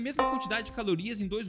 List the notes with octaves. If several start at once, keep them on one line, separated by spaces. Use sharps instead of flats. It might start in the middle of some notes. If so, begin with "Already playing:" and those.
C4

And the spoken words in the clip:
mesma mesma quantidade de calorias em dois